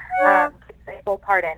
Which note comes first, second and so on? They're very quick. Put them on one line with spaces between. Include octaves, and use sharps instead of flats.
F#5 C#5 D4